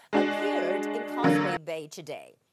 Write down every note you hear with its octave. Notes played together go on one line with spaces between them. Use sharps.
G#3 D4 F#4
D3 F#3 A#3